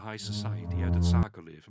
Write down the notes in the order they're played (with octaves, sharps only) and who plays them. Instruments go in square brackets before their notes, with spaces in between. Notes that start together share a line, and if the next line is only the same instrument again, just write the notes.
[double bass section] G#2
F2